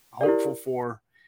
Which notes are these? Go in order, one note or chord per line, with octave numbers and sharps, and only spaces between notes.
E4 G4 A#4 D5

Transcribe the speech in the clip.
hopeful for.